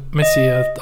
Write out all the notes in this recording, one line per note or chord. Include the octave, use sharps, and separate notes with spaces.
D#5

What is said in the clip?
wir sind die